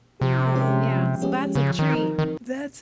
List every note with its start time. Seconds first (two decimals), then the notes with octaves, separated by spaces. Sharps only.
0.21 C3 F3
0.55 G#3 C#4 G4
0.89 F3
1.22 G#3 C#4 G4
1.55 C#3 F3
1.79 D#3
1.89 C4 D#4 A#4
2.19 D#3